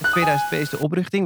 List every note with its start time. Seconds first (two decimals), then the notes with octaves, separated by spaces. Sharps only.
0.04 F#6
0.13 D#6
0.22 G#5